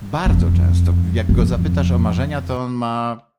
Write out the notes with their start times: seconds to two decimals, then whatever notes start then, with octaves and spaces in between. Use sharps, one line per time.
0.26 F2
1.29 F2